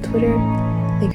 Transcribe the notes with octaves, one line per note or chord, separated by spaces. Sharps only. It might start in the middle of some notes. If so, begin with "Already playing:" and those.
Already playing: A2 E3 A3 C#4
D#4